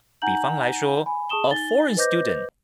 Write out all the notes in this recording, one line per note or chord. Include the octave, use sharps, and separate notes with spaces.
D#4 F#5 G#5 A#5 G6 F#7
G#5 B5
G#4 A5 C#6 D#6 E7 G7
D#4 G#5 A6 G7
B4 C5 D#5 D6 G6 A#6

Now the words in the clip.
比方来说，a foreign student